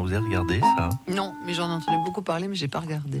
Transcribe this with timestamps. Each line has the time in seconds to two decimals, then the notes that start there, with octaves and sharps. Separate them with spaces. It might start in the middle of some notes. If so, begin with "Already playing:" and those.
0.17 E4
0.63 C4 A#5
1.05 D4
1.88 G#5